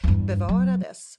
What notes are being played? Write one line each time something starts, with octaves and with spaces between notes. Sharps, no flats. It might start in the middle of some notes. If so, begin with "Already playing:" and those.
E2 G2
F#3